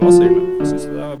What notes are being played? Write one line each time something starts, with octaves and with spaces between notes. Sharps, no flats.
F3
F#4
D3